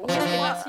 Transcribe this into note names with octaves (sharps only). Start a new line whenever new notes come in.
F3
B2
D4
F3